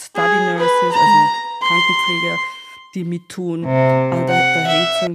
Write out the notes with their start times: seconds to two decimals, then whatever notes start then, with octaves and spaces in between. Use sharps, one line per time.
0.15 G#4
0.58 B4
0.92 A#5
1.61 C6
3.66 C3
4.30 F#5
4.67 E5